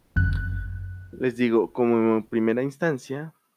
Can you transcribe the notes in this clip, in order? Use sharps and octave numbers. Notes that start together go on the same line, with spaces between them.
G1 F#2 F#6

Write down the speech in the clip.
Les digo, como en primera instancia,